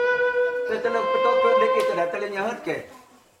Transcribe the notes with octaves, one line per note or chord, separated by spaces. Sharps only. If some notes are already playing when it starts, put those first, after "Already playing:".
Already playing: B4
C5